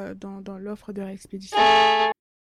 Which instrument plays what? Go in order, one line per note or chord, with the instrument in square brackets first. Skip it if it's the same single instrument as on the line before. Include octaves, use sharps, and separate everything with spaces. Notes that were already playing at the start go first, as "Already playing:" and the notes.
[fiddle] A3 G#4